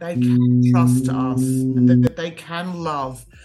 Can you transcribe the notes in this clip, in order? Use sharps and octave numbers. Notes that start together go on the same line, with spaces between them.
B2
C3
C3
B2